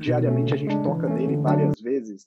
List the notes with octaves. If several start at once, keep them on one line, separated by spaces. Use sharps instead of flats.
B2
A3 C#4
C#3
G#3 D4
E3
A3 C#4
D3
F#3 A3 D4